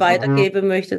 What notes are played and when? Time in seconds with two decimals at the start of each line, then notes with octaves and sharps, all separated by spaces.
0.09 A#3
0.16 A#2
0.23 C#3